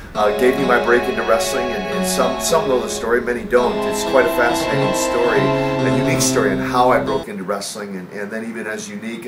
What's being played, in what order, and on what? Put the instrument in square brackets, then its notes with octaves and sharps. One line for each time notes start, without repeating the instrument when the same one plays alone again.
[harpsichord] A3
[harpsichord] G#3 [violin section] F#4 C#5 E5 G#5
[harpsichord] F#3
G#3
F#3
A3
G#3
A3
[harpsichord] G#3 [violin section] C4 E4 C5 E5 A5
[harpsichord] E3
E3
D#3
C#3
D#3
D#3
C#3
C3
C#3
C3
A2
C3
E3